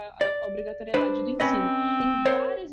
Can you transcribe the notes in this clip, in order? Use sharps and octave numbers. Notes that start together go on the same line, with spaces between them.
D5
D4 B4 C5
C4 C#4 B4 D#5
A#4 C5 C#5